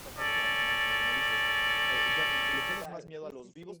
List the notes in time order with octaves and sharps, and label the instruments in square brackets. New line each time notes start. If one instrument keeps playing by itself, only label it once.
[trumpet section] C#4 A4 D5